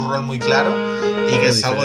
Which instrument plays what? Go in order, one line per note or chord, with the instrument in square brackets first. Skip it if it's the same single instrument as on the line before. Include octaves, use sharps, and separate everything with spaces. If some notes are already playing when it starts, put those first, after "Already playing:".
Already playing: [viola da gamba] A#3
[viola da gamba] G#3 [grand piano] A#4
[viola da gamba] G#3 [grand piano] G#4
[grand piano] A#4
B4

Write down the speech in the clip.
rol muy claro y que Muy salgo diferente.